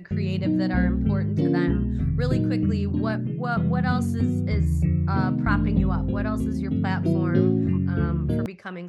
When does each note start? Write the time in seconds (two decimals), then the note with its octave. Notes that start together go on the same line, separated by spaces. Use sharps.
0.11 G2 D#3 F#3 A3
0.42 B2 F#3 B3 D#4
0.74 C2 B2 F#3 A3 C4
1.05 G#2 D#3 G#3
1.37 D3 F3 A#3 C#4 F4
1.68 C2 B2 G#3
1.99 G1 F2 C3 D#3
2.31 A#2 F#3 A#3 D#4
2.62 F2 D3 G3
2.94 B2 F#3 A3 D4
3.25 C#3 E3 G#3
3.56 F2 C3 E3 G3 B3
3.88 F#2 C#3 F#3 A#3
4.20 G2 D#3 F#3 B3
4.51 D#2 C#3 E3
4.82 F2 D3 F3
5.14 C3 D#3 G#3 B3 D#4
5.46 A1 G2 E3 A3 D4
5.76 G#1 F#2 D3 G3 C4
6.08 A#1 A2 F#3 A3 C4
6.40 D#2 D#3 F#3 A3 C4
6.71 G2 D3 F3 A3 C4
7.02 G2 D#3 F#3 B3 E4
7.34 A2 E3 A3 C#4 F#4
7.65 F#2 C#3 F#3
7.97 D2 D3 F3 A3
8.28 A2 F#3 A#3 D#4